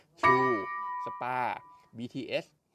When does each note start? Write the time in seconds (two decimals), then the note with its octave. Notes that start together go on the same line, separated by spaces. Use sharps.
0.23 B5 D6 A#6 C#7